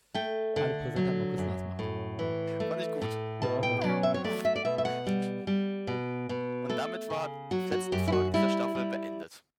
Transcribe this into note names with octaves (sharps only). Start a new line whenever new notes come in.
A3 G5
D3
F#3
F#2
A2
E3
A3
A2
B2 A5
G5
F#3 D5
E5
C#5
A3 D5
E5
D5
B2 E5
E5
F#5
G3
G3
B2
B2
A3 A4
C#3
F#3 F#4
F#4
F#2 G4
E4
F#4
G3 E4
G3